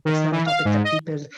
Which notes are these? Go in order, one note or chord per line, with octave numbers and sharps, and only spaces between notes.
D#3
D#3
E3
F5
G#2
D#5